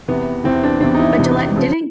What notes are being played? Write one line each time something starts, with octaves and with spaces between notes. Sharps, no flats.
E2 C3 E3 B3
E2 C3 E3 C4
D4
E2 C3 E3 D4
D#4
E4
E2 C3 E3
C#3 F3